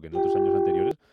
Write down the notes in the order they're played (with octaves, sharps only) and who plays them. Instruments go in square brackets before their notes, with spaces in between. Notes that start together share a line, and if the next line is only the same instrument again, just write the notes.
[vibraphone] F4 G4 G5